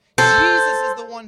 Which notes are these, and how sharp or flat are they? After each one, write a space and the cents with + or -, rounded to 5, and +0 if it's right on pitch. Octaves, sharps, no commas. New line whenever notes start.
A4 +0 C5 +0